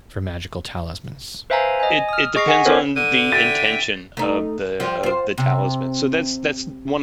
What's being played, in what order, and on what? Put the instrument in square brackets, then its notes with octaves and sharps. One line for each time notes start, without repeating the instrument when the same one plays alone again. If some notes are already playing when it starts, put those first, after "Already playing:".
[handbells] B4 C5 E5 F5 G#5 A#5
D#5 G#5
D#6 F6
G#4 D#5 C#6 A#6 C7
F#5 G#5 B6
C4 E4 A4 A#4 C5 C#5
[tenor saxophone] D3 [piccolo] D#7
[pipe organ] E5 G5 [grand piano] A6
[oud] A3 D#4
F3 G3
F4 C5
C3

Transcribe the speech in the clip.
for magical talismans it it depends on the intention of the of the talisman. So that's that's one